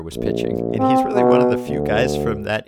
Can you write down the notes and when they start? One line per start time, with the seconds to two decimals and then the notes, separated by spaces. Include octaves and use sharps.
0.13 A#1
0.79 C4
1.14 B2
1.67 D2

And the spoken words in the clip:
was pitching. And he's really one of the few guys from that